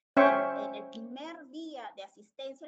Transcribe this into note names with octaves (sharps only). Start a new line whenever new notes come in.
C#4 C5 C#5 E5 G5 C#6